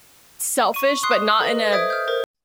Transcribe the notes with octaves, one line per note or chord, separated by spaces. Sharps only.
C#6 D#7
C6 D#6 F#6 C7
A4 B4 D#5
C5 E5 D#6 G#6 D7
F6 G6
A#4 C5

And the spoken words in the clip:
selfish but not in a